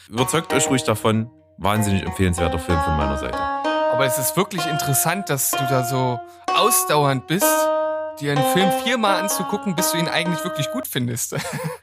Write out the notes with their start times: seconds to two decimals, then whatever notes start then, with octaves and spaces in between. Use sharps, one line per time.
0.18 F#3
0.50 D#3
1.76 F3
2.07 F#3
2.38 C4
2.70 C#4
3.01 D#4
3.33 C#4
3.64 D#4
4.58 F4
5.53 F4
6.48 F#4
7.41 D#4
8.36 C4
8.61 C4
9.07 D#4
9.30 C#4
9.78 D#4
10.25 D#4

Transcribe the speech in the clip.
Überzeugt euch ruhig davon. Wahnsinnig empfehlenswerter Film von meiner Seite. Aber es ist wirklich interessant, dass du da so ausdauernd bist dir einen Film viermal anzugucken, bis du ihn eigentlich wirklich gut findest.